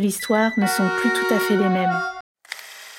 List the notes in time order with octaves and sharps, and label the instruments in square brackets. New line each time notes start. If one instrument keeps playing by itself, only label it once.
[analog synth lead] B6
[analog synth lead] F#4 [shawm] A#4
[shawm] F5